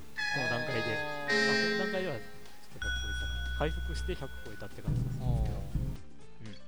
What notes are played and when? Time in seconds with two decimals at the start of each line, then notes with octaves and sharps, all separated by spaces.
0.18 G#5 A6 B6
0.67 G#4
1.28 A3 C4 G#4 A#6
2.82 B1 F#6
4.88 B2 G#3
5.11 D3
5.26 A#1 C#3
5.46 D2
5.75 C3 G#3